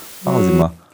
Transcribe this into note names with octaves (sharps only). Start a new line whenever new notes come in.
F#3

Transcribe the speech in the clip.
machen Sie mal.